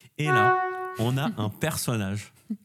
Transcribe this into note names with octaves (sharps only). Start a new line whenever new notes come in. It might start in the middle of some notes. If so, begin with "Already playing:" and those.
F#4